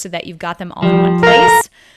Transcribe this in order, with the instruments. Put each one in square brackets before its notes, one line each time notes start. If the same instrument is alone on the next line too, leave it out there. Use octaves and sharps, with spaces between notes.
[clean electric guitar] F3 [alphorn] G3
[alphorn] A4 [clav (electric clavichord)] A#4 F5 [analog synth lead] A#5